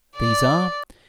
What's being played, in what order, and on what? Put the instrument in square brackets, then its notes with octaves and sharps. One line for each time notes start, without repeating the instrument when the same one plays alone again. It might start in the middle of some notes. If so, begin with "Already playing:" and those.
[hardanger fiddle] D5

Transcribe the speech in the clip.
these are